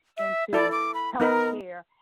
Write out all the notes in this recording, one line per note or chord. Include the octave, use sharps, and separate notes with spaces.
E5
E4 A4 D5
D6
B5
B3 D#4 A#4 B4